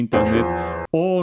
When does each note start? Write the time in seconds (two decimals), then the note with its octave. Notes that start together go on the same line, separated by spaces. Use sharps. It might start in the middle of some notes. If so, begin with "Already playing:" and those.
0.13 E2 C5
0.35 F3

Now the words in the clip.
internet, o